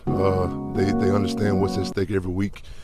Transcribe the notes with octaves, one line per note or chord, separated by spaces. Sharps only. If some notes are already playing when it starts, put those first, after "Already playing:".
C#3 G#3 B3 D#4 F#4
A#3 C#4 F#4
F#3 B3 F#4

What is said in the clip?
Uh, they they understand what's at stake every week